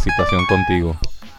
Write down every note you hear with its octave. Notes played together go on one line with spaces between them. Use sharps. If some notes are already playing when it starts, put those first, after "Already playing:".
G#5
D5
D6
C#6
G#5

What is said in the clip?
situación contigo?